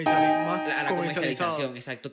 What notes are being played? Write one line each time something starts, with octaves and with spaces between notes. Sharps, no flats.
D#4 G5 G#5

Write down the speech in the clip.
más La, comercialización, exacto.